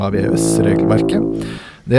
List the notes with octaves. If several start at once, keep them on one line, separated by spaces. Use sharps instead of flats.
A1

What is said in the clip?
av EØS-regelverket. Det